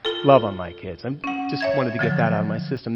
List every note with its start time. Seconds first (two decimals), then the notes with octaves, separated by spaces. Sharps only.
0.05 F4 A4
1.24 C#4 F#5
1.61 C#5 E5 G#6
1.99 D3 F3 F#3 A6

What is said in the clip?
love on my kids. I just wanted to get that out of my system.